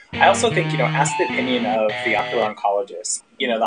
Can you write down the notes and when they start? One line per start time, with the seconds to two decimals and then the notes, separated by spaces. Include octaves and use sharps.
0.14 G2 A#3
0.51 D#3
1.07 F#5 A5
1.30 B3 A4
1.90 D#5 F#5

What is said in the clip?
I also think, you know, ask the opinion of the ocular oncologist, you know, the